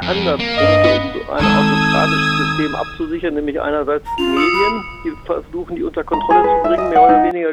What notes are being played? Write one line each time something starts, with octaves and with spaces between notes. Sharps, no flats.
F2
A#3
G2 D#5
B3
D#3 G#3 C4 A4 D#6 E6 G#6
A#5
F4 F7
D#6 E6 C#7
B5
A#5
G#4
B4
E5
D#5
F#5
D#4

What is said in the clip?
Ansatzpunkte, um ein autokratisches System abzusichern, nämlich einerseits die Medien, die versuchen, die unter Kontrolle zu bringen, mehr oder weniger